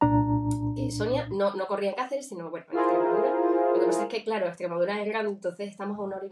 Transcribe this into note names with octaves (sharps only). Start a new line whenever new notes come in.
C2 A#2 D4 A#5
E4 F4 G#4 A#4 C5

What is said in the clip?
Sonia no, no corría en Cáceres, sino bueno, en Extremadura. Lo que pasa es que, claro, Extremadura es grande, entonces estamos a una hora y